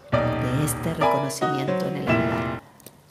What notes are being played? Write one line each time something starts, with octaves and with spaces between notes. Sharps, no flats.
D#1 B1 D#4 D5
A#4 D5 E5 G#5 B5
D#4 F#4 D#5
F#3 C5
F1 A#2 E4 E7